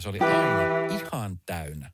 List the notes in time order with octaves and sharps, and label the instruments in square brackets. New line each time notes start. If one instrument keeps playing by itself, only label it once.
[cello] E3 [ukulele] G4 [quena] B4 [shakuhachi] E5